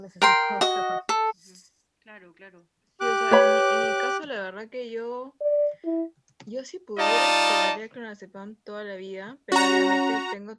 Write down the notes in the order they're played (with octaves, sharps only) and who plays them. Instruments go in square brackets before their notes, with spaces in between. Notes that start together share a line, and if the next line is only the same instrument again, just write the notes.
[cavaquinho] A#4 G5 C6
F#4 D#5
A4
[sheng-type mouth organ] G4 D6 F#6
[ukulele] B4 C#5 B5
[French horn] D5
E4
[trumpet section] G3 D#4 F4 D5 D#5 A5
[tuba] C#4 [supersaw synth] F#4 A#5